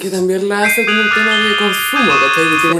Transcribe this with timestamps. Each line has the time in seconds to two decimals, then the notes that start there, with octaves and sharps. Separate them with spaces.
0.63 G6 B6 C7 D7 D#7
0.87 D#6 F#6 G#6 D7 F7 F#7
1.11 D6 F6 A6
1.31 G7
1.95 D6 D#6 G6 G#6 D#7
2.10 C#6 D#6 D#7 E7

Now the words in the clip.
Que también la hace como un tema de consumo, ¿cachai? Que tiene Sí.